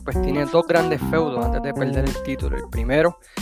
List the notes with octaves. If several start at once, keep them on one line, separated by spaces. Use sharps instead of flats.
F#3
E4
F#4
C2
B3
A#3
C#3
C5
A#4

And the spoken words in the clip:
pues tiene dos grandes feudos antes de perder el título. El primero